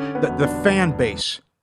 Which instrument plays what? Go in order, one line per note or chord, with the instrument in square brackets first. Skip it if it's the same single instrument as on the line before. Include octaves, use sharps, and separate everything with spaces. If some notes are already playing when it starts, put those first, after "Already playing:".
Already playing: [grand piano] D3 [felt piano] C#4
[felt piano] B3
[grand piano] E1
[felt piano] D4
[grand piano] E1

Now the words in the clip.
The, the fan base,